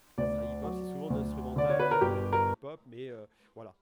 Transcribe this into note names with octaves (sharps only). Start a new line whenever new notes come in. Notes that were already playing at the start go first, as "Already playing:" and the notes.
D2 D5
F#3
D2
D3 D5
C#5
B4
A#4
G1 G4
A#4